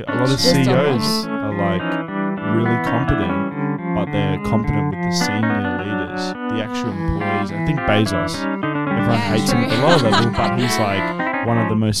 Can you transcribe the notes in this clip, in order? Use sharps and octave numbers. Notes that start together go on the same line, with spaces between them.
C#4 D4
F3
D3
A3
C#4
F3
E3 C#4 D#4
G3 D4
E3 D4
B3
C#4 D#4
E3
D4 E4
G3
C#4
D3
F3
D3
G#3
D3
F3
B3 D4
C#4 D#4
B3
D4
F#3
D4
F#3
B3
B3
E3
G3 F4 G4
E3
C4 F4 G4
E3 D4 E4
G3 C#4 D#4
D3 D#4
D4
G3 C#4
D4
D3
C4 C#4
D4
D3
C#4
G3
D4
F3 F4 G4
A3 E4 F#4
F3 D4 E4
C4 D#4
E4
C#4 D#4
F3 C#4 D#4